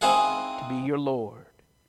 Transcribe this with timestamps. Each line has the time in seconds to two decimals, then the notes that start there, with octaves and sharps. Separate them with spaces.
0.01 C4 D#4 E4 G#4 F5 F#5